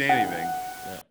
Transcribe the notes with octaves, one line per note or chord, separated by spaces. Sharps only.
F#5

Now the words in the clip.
anything, yeah.